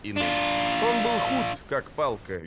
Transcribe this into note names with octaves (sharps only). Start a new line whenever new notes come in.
D4 F4